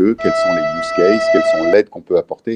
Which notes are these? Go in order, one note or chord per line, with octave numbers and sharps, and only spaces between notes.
E5
E5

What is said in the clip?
eux. Quels sont les use cases, quelles sont l'aide qu'on peut apporter?